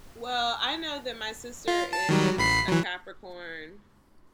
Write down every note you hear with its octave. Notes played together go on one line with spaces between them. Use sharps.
F4
A5
D#3 F#3 G3
A1 B5 C7
E3 F#3